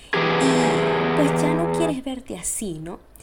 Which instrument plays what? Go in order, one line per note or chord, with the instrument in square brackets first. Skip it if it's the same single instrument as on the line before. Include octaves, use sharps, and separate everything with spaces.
[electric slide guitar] E2 E3 G4 G#4